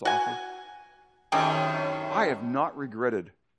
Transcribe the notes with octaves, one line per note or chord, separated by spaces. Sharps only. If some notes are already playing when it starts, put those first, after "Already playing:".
F#4 G#5
F#2 A2 C3 D#3 G4 G#4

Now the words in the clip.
to offer? I have not regretted